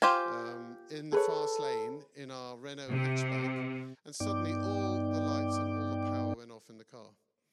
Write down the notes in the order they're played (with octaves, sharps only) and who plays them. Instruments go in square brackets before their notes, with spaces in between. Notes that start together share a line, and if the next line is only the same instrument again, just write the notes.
[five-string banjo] F4 G4 C5 F5 G#5
[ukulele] G#4 B4 C#5 [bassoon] A4
[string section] C3
[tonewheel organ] G2 B3 D#4 D5 G5 D6